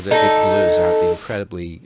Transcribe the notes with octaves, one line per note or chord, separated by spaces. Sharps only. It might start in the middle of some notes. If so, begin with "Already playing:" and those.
D#4 A4